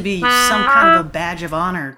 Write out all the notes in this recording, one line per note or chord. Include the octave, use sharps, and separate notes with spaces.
B3
B3
C#4
E4